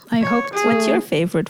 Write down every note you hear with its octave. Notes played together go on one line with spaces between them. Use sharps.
C#5
G#4